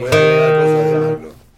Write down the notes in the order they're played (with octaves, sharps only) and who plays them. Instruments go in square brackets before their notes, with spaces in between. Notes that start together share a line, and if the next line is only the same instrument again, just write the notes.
[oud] D#3